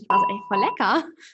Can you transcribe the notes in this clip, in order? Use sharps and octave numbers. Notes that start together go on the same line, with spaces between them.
B5
B5